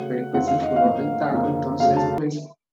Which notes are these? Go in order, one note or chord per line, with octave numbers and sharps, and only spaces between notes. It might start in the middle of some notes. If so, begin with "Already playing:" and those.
Already playing: C#3 F#3 A3 F#5
F2 D#3 A3 C4 F4 F#5
F5
D#5
F5
A2 F3 A#3
F#2 C#3 F3 A#3
F2 C#3 F#3 A3 F5
A5